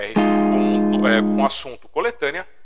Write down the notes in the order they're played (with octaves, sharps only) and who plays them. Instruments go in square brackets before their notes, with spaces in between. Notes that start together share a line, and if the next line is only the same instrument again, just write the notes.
[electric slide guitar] G#3 D#4 F4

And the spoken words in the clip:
com, é, com o assunto coletânea